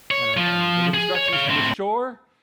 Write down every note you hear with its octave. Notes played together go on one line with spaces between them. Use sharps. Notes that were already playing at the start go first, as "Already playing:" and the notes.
C#5
F3
G#4
C#5
C#5 F5
A2 C4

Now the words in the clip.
and, a, and a, they get instructions from the shore